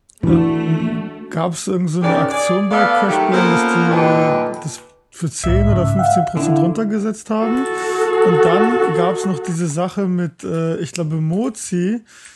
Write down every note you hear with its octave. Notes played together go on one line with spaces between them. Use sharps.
E3 A3 D4 F#4
G#2 C#3 D4 G4 A#4 D5
G#4 D5
A3 B3 B4 D5 F5
D#3 F#3 G3 A3 G4
A#3 B3 C#4 F4 A4 C5
A#2 D3 D#4 G4 A4 B4
C2 A2 E5
G#2 C#3
F5 F#5
D3 E4
F#4 A4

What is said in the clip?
ähm, gab es irgend so eine Aktion bei Crashplan, dass die das für 10 oder 15 Prozent runtergesetzt haben. Und dann gab es noch diese Sache mit, äh, ich glaube, Mozi,